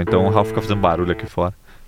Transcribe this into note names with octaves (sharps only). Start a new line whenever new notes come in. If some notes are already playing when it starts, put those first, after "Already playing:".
A2